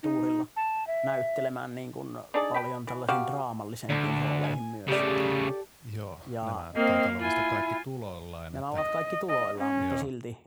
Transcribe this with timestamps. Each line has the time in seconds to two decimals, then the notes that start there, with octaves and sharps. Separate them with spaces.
0.03 D#4
0.56 A5
0.87 E5
2.34 D4 D#4 G#4 D5
2.54 B4 G5 B5
2.87 E3
3.09 B2 F#4 G4 F5
3.90 D2 D3 D4
4.44 G#5
4.88 C#3 A3 G4 A4 D5
6.75 A#3 C4 D#5 F5
7.19 E4 F4 G#5
8.77 D#5
9.29 D#5
9.59 C#4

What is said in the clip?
tuurilla näyttelemään niin kuin paljon tällaisiin draamallisempiin rooleihin myös. Joo Ja- nämä taitaa olla vasta kaikki tuloillaan. Nämä että, ovat kaikki tuloillaan, mutta Joo. Silti